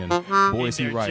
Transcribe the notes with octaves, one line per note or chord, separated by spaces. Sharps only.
F3
G3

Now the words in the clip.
And boy, in is he their right!